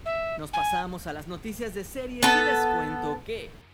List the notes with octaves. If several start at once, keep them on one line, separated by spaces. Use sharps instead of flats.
E5
G#5
B3 A4